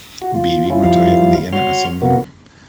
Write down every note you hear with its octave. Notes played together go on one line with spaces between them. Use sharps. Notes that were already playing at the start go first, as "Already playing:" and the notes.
F#4
F4
C#4 E4 F4
F2 F3 G3 E4 F4 F5
F#4 C#5 C6 F6
C3 A#3 B3 F#4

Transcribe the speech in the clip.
vivir nuestra vida cotidiana haciéndonos